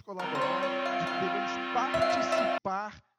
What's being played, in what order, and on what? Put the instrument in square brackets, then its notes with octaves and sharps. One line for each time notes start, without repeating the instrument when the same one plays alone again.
[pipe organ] D#3 G3 C4 F4 [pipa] A#4
[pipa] C5
C#5
C#5
F5
F5
E5
F5
E5
E5
F5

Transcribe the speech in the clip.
colaborar, de que devemos participar,